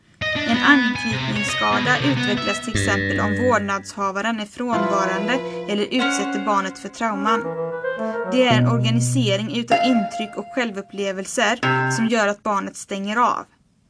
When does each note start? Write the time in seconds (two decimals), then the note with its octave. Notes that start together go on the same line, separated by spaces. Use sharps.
0.22 D#5
0.36 D4
0.54 B3
0.96 G#5
1.12 C3
1.36 C#5
1.49 D#5
1.71 B2
1.84 D3
2.01 C3
2.17 B3
2.37 E5
2.75 G2
4.73 F3 E4 F4 B4
5.99 C#4 C5 F#5
7.13 C#4
7.26 A#4
7.44 E3
7.55 E3
7.72 B4
7.84 C5
7.98 A3
8.13 A#4
8.24 F#3
8.51 B2
9.71 F5
11.63 C3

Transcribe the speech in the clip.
En anknytningsskada utvecklas till exempel om vårdnadshavaren är frånvarande eller utsätter barnet för trauman. Det är en organisering utav intryck och självupplevelser som gör att barnet stänger av.